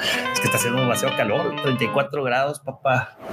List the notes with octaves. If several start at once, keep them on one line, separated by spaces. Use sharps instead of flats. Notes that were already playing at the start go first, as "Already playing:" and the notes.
B3
C5
G3 B4
C5
G3 B4
D5
D4
D#5
D4 D5
D#5
D3 D5
D3
D#5
D5
G#3 C5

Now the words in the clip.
Es que está haciendo demasiado calor, 34 grados, papá.